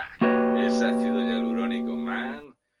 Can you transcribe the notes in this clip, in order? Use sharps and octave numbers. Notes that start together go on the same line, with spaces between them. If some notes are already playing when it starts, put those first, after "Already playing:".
A#3 F#4 G4 B4 C#5 D#5